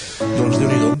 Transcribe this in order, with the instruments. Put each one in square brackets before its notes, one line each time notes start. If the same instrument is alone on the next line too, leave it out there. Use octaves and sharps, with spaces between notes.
[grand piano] A2 C#4
D4
F#3 E4
D4